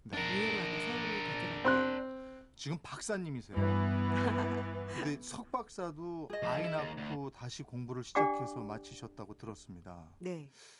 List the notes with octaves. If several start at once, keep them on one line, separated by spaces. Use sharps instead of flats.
D4 A#4
C4 C6 F#6
G2 E3 B3
G#4 D#5
F3 E5
E4 E5
D#2
D2
D4 G4 D5 F#5 G5 D6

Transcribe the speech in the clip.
네. 유용하게 사용이 되더라고요. 음, 지금 박사님이세요. 근데 석 박사도 아이 낳고 다시 공부를 시작해서 마치셨다고 들었습니다. 네.